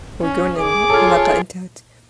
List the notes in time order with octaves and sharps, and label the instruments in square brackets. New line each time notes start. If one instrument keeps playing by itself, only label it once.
[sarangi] C#4
[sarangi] G#4 [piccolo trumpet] D6
[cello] F4 C#5 [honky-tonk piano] A4 F6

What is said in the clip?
ويقولون إن العلاقة انتهت.